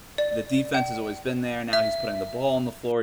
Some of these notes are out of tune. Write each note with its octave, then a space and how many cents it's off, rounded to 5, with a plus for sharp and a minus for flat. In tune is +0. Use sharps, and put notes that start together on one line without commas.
D5 +10
G5 -40
E5 +20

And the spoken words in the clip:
the defense has always been there. Now he's putting the ball on the floor.